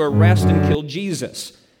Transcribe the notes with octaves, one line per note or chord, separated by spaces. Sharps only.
G#2
F#2 D3